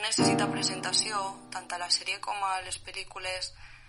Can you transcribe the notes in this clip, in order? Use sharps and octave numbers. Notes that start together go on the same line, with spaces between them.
B2 D#3 A#3 D4 G4